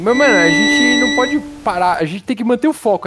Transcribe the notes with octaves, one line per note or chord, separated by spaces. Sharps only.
D4 B6